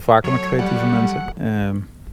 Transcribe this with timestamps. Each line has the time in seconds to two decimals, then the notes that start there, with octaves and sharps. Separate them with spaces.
0.24 F#3 A3 C#5 C#6
0.59 G3 F#5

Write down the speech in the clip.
vaker met creatieve mensen. Ehm,